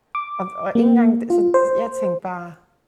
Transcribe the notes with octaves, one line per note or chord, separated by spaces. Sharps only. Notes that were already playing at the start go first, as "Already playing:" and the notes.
D6
A#3
F4
C5